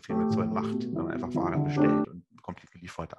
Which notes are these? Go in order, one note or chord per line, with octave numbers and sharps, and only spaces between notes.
A3 G4
A2
A3 G4
B2
G3 E4
B2
G3 E4
D3
A3 D4 G4